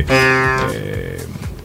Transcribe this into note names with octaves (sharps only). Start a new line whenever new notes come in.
C3